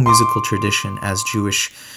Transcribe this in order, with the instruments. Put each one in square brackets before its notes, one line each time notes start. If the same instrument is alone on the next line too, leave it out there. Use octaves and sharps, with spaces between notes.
[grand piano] C6 D6